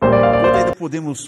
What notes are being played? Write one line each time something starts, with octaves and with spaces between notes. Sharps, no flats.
A#1 A#2 G3 A#3 C5
D5
F5
D5
C5
F5